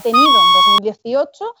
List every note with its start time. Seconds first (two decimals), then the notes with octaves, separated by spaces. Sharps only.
0.14 D#6
0.26 C#6